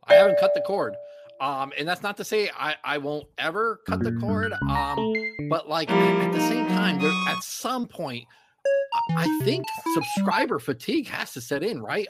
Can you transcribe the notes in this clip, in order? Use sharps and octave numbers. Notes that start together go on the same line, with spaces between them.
D5 E5 G5
F#2
A#2
G2
F#6
C#2
A#5
A3
C7
D3
F3 G3 A#3 E4
A#3 D#4
F#3 A#3
C#6 D#6
C#5
A#5
E3
D#4
C3
A5
E4
G#5
G3
A5